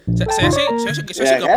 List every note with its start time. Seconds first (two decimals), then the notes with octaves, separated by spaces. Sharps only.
0.08 A#1
0.26 A4 G5 A5
0.40 A1 F#2 C#3 D#4 F4 C6
0.53 C#5 D5
0.67 A#3 A#4 A#5
0.87 D3 G#6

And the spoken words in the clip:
Saya, saya sih, saya sih, saya Iya sih nggak kan?